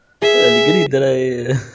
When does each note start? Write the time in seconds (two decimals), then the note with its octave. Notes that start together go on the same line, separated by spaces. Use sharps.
0.22 G#4 E5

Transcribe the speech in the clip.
الجريد راهي